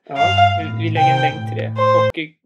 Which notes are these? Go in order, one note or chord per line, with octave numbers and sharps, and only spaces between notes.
G2 F5
A2
C3 G5
A2
C5